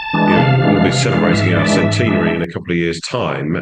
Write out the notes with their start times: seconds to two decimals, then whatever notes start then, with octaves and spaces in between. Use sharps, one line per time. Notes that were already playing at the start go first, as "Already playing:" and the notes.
Already playing: A5
0.13 E3 G#3 D4
0.37 C3 F5
0.62 E3 G#3 D4
0.85 C3
1.09 E3 G#3 D4
1.33 G#2 E5
1.49 D5
1.57 E3 G#3 D4
1.65 E5
1.82 G#2
2.05 E3 G#3 D4